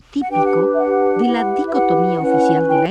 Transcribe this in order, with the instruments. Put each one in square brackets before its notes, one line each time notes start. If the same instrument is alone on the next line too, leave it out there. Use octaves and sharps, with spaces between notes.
[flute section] F#5
D4 G4 B4 G5
F#5
E5
F#5
E4 G4 B4
E5
F#5
C#4 E4 B4
G5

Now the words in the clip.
típico de la dicotomía oficial de la